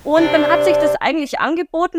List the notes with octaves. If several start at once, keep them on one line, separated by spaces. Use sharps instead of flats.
C3 D4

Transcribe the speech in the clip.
Und dann hat sich das eigentlich angeboten.